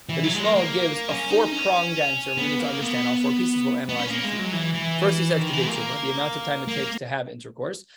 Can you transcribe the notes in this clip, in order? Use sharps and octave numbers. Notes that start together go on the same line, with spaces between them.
E3
F#3
G#3
A#3
A#3
C#4
D#4
C#4
B3
A#3
B3
B3
C#4
A#3
G#3
F#3
E3
E3
D#3
E3
A#3
A#3